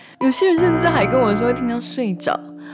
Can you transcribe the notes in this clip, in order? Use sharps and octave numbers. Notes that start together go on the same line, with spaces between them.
B5
B1